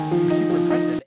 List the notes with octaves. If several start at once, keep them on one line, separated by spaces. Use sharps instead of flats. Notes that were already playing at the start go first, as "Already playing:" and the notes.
Already playing: D#3 G#5
F3
D#4
F3
D#4